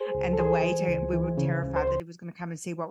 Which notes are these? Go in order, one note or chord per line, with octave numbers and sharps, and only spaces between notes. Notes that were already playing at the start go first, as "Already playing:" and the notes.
Already playing: G#4 C5
C#2
A4
E3 G#4 C5
E3
C#2
E3
C#3
C#2
C5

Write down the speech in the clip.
and the waiter we were terrified that he was going to come and see what